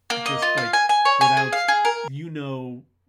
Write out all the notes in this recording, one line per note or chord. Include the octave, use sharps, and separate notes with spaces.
A#3
D#5
F4
F5
G#5
G#5
C#5
G#5
G#4
F5
G#4
A#4